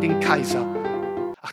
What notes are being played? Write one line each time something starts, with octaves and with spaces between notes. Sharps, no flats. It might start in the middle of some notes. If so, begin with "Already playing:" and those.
Already playing: G2 E3 G3
G4
F4
F4
A4
G4
F4
G4
F4